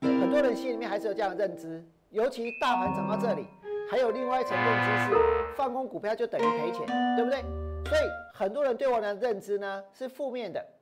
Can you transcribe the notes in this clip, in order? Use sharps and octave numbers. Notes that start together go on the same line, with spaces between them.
C4 E4 A#4 C5 D5 F5
D#7 E7
B3 A#5 C#6
D#3 F#3 G3 C4
G#4
C5 D5
A#2 B3 F4 B4
D2 A4 A#4 A#5
A#3 A#4 C5
B3 D5
D#2
F5